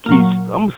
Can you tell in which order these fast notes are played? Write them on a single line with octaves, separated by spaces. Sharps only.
A#3 A#2 F#3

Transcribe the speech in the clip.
keep I'm gonna